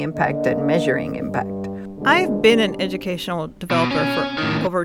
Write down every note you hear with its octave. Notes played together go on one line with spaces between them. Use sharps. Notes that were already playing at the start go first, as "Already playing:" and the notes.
D3 A#3 D#5
G2 G3
B2 D3 D#3 F3 G#3
B2 G3 C4 D4
B2
C#4
A2 D#3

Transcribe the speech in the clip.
impact, and measuring impact. I've been an educational developer for over